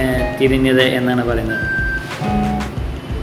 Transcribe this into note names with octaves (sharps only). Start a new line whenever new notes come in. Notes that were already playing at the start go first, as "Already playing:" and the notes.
D#5 G#5
G6
D3 G#3 F#5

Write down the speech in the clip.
തിരിഞ്ഞത് എന്നാണ് പറയുന്നത്.